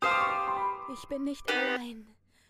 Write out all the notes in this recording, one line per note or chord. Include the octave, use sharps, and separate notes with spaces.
G4 C5 F5 A5 D#6
D6
C#6
D6
C6
B5
B3 D#4 G4